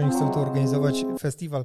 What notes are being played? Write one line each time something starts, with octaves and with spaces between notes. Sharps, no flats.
C4
F3
F#3
G#3
E3